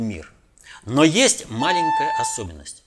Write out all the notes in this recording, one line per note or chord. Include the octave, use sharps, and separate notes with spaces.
A5